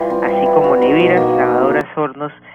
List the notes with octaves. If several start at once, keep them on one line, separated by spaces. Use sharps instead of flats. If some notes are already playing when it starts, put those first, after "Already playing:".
Already playing: E3 G3 F4
C4
G3
E4
F#4
D#4
B2
A#3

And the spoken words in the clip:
así como neveras, lavadoras, hornos